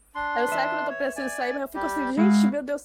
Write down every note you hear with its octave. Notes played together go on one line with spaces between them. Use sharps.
D4 C6
B4 E5
C#5
D5 G#5
G3 G4
G#3 E4 F#4 G#4 F5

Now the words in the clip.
eu saio quando eu tô precisando sair, mas eu fico assim, gente, meu Deus do